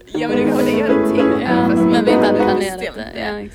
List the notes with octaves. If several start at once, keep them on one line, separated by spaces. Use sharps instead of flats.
D#3
G#3 B3
D#3
G#3 B3
A3
C#4 E4 G#4 B4
A3
C#4 E4 G#4 B4
A2
F#3 B3 E4
A2
F#3 B3 E4
G#3
B3 D#4 F#4 B4
G#3
B3 D#4 F#4 B4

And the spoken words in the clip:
Ja men det kanske det jag hade tänkt Ja, fast men vi inte hade planerat bestämt det.